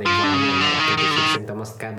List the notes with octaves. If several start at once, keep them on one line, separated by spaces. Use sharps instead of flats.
F3
D3
C#3
D3
D#3
D#3
D3
D#3